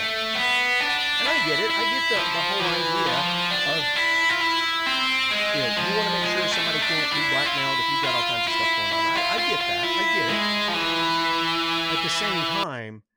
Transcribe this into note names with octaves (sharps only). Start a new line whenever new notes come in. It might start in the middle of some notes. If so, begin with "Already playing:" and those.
Already playing: A3
B3
D4
E4
E4
F3
E3
F3
D4
E4
F4
E4
C4
G#3
F3
G#3
A3
D4
E4
F4
E4
F4
E4
E4
F4
F4
F4
E4
G#3
F3
E3